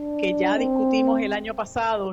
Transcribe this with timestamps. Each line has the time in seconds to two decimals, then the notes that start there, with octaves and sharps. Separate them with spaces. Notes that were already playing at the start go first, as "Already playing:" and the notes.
Already playing: D4
0.56 C4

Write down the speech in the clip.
que ya discutimos el año pasado,